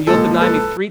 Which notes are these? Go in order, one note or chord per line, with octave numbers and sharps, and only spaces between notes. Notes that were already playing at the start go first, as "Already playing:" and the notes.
A#2 F3 G#3 A4
A4 B4